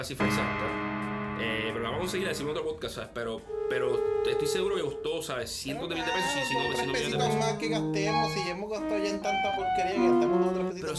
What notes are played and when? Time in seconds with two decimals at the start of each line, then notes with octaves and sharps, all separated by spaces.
0.20 C2 G#2
3.48 G#4 A4
6.02 A#5 A6
6.56 F#4
7.11 D3 G#3
7.61 D#3 D#4
8.07 G#5 C#6
8.78 D#4
9.25 G5
9.62 F#5
9.96 B3 F4
10.31 F#3